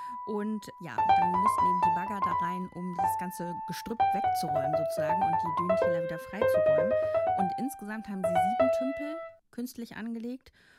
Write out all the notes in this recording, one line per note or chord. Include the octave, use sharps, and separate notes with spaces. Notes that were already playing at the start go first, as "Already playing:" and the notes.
Already playing: B5
A5
G5
A5
B5
C6
B5
A5
B5
C6
B5
G5
A5
G5
F#5
F#5
E5
F#5
E5
D#5
A5
G5
A5
B5
C6
E5
C5
C5
D#5
D#5
C5
D#5
D#5
E5
F#5
G5
E5
F#5
E5